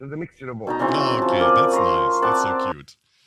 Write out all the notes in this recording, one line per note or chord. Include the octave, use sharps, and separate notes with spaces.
B2 D#4 A#5
C#3 E3 F#3 C4
F3
A#4 D5 G#5
C#5 A#5 C6
C4 D5 F#5 A5